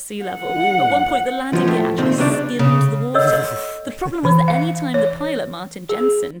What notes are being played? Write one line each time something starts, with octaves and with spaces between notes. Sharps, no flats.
F#5
F3 F#3 C#4
A2 F3 A3
A#2 D#3 C4
D2 C#3 G3 C4 D4 D5
C#3
A4 C#5 D#5 F#5 E6
E3
F5
C#5
G#4